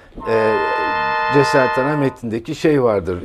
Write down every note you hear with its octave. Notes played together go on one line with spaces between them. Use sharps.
A#4 B4 D#5 A5 C6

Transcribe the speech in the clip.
e, Cesaret Ana metnindeki şey vardır.